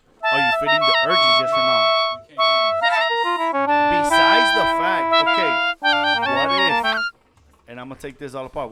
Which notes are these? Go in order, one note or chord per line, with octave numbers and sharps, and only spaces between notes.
E5 A5
F5
E5
E5 A#5
C#6
A#5
C#6
C#6
E5 C#6
F5 A#5
A5
E5 A#5
A#4
F4
E4
C#4
D4 A5
E4 G5
E4
E5
F5
E5
F5
D4 G5
F5
G5
A#3
G5
C#4 A5
A#5
C#6
A#5
A#3 A5
A3 G5
G6
F6